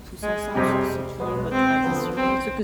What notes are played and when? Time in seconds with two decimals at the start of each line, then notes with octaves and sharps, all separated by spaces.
0.22 G#3
0.55 F2 C3 G3 G#3 C4 G4
1.20 B2 G#3 B3
1.52 C4
1.84 D3 F3 B3
2.17 C4